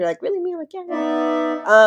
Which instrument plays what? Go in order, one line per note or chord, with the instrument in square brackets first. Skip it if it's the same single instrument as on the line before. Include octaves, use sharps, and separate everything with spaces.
[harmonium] B3 D#4 D5 E5